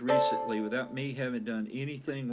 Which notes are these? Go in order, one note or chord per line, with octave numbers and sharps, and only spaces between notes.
A4 C5 D5 A5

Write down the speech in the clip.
recently without me having done anything